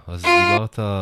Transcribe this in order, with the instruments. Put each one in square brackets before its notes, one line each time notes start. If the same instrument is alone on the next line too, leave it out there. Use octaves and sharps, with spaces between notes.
[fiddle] F4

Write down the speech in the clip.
אז דיברת,